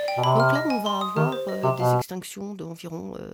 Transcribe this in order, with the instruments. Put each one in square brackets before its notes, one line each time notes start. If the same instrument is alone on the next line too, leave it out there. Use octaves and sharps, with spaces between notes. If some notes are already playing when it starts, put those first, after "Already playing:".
Already playing: [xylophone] D5
G5
[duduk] B2
[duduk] C3 [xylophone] B5
[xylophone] F6
D#5
G#5
C6
D#6
[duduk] D#3 [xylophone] G4
[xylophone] C5
D#5
[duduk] C3 [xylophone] G4
[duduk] B2 [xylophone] F5